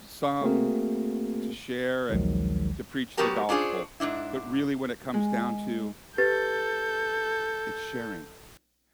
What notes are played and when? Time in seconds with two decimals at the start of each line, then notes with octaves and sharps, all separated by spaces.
0.41 A3 A#3 C4 F#4 G#4 A#4
2.09 A#1 D#2 D#3 F3 F#3 G#3
3.17 F#3 B3 F#4 G4 A#4 A5
3.49 C#4 D4 F4 G#4 C5
4.00 G#2 C3 D4 E4
5.14 G#3
6.18 G4 A4 B4 G6 A6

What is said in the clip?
some to share and to preach the gospel, but really, when it comes down to it's sharing